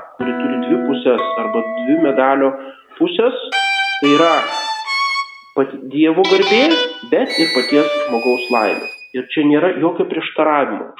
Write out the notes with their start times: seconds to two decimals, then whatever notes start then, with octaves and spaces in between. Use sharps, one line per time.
0.21 B3 E4
1.18 E5 C#6
3.52 G5
4.03 D5
4.50 A5
4.87 C#6
6.25 E4
6.42 B4 G5
6.71 B4
7.28 B6 C#7
7.70 D5
8.10 D#7